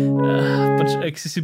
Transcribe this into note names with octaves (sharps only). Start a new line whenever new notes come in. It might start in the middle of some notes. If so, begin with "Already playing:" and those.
Already playing: C#3 G#3 C#4
B4
G#4